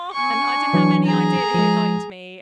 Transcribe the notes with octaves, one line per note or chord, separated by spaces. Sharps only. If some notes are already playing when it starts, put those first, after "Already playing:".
G#5 C#6
E3 F#3 D4
G#4 A#5
F3 G#3